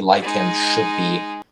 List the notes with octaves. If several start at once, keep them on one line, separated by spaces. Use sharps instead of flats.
G#3 D#4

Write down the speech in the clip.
like him should be